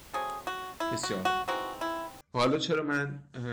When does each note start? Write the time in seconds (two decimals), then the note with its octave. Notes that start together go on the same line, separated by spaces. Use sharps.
0.13 F#3 A3 C4 G#4
0.47 F#4
0.80 E4
1.03 F#4
1.25 F#4
1.48 E3 G#3 C4 D#4 F#4
1.81 E4